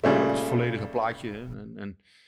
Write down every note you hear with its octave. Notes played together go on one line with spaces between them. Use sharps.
A#2 C#3 G3 A3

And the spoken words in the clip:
het, op het volledige plaatje. hè. En, en,